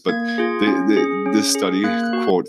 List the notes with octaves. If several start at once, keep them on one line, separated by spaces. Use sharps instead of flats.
A#3 G#6
G#6
F4 G#4
C#4
G#4
C#4
G#4
A#3 F#6
F#6
F#4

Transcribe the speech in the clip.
But they, they, this study quote